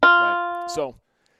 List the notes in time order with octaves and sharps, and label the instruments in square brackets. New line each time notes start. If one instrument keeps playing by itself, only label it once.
[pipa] F4